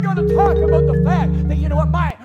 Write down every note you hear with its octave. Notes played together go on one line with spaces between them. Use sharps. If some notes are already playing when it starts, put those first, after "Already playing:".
Already playing: D3 F3
D2 G#4
A#4
D2 A#4
G#4
D3 A#4
F3
D2
D2
D#3